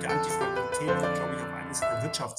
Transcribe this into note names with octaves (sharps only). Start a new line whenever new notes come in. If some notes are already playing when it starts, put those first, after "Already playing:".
Already playing: F2 D3 F3
A4
A4
G4
B4
B4
F2 D3 F3 C5
D5
E5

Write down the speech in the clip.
der Antifragilität wird, glaube ich, auch eines in der Wirtschaft